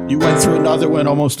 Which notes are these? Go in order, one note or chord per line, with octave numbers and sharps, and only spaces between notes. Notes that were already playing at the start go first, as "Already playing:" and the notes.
Already playing: F2 F3 D#4
C3 D#3 G3 D4 A4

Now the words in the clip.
you went through another one almost